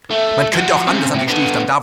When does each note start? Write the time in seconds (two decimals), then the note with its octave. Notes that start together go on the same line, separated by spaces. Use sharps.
0.11 A3
0.53 F3 F#4
0.87 C#3 C4
1.14 A2 C3
1.28 D3 B3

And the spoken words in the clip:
Man könnte auch anders, aber wie stehe ich dann da?